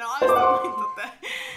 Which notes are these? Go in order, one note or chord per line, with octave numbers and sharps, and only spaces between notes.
C5
D6
F#5
C6